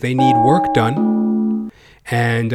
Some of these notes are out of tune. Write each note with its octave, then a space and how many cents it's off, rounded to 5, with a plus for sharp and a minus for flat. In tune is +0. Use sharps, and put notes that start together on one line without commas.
D#4 +0 C#5 +0 G#5 -45
A3 -20 C#4 +5 F4 +0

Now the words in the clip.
they need work done. And,